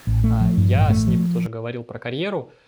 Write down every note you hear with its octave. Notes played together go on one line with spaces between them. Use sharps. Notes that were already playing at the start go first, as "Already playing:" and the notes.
A1
A3
F3
G2
A1
A3
F3